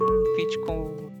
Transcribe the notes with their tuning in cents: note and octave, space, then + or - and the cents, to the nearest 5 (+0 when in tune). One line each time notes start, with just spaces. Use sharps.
A4 +0 C#6 +0